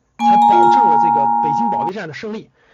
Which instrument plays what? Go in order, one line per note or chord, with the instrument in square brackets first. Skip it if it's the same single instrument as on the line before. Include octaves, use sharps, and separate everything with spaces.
[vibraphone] A#3 G#5
A#5
F4
A#5